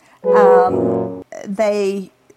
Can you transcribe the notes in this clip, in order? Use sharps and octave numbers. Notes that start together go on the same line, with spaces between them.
F#3 G#3 G#4 B4
F#2 A#2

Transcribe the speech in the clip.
um, they